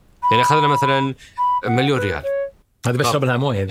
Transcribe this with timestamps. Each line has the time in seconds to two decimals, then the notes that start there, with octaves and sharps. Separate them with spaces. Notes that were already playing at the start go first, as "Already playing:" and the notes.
0.23 B5
1.38 B5
1.67 F#5
1.95 B4
2.23 C#5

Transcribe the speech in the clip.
يعني أخذنا مثلا مليون ريال. هذا بشرب لها موية.